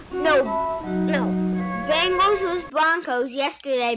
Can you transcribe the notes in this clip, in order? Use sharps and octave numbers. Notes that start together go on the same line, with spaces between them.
C#4 F#4
E5 A5 B5
F#3 D#4 F#4
B4 C#5 F5